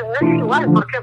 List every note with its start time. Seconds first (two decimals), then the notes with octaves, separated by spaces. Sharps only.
0.21 B2 E3 A3 D4 F4
0.67 D3 F3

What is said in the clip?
no es igual. ¿Por qué?